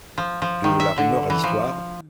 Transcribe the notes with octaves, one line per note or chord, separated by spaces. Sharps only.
F3
F3
D#3
E5
D3
E3
F3